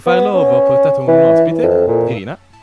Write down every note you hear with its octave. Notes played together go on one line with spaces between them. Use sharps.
B3
C#4
E3
F2
A#2